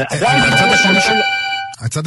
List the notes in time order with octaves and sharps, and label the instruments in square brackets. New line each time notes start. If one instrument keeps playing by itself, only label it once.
[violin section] G5 F#6 D7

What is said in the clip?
אה, עדיין, הצד השני הצד